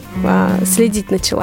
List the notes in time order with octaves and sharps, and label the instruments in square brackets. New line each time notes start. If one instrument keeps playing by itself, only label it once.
[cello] F#3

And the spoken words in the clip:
э, следить начала.